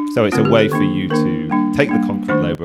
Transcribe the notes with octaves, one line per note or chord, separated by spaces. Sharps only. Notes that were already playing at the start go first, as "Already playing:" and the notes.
Already playing: D4
D3 A3 C4 F4
G4
A4
D#3 A#3 D4
D#3 A#3 D4 A#4
G3 A#3 D4
G3 A#3 D4
D#3 A3 D4 C5